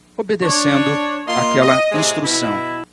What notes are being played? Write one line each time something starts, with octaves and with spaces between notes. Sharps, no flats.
D4 C#5
A#3 F4 D#5 C6
D#5
A2 C3 G#3
B2 E4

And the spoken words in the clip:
obedecendo aquela instrução.